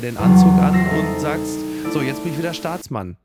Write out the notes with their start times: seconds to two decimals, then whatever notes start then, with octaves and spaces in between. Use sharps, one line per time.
0.19 E2 C#3 F#3 G3
0.71 G3 C4 E5 A#6 C7
0.90 D#4 A4 D#5
1.84 A3 E4 D5